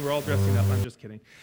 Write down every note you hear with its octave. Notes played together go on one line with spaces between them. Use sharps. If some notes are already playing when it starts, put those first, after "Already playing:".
G2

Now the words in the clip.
We're all dressing up. I'm just kidding.